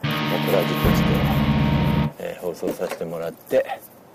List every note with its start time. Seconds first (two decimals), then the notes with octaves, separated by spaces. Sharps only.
0.04 D2 D#3
0.84 F1 C#2 F3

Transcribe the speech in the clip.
パトラジとして、えー、放送させてもらって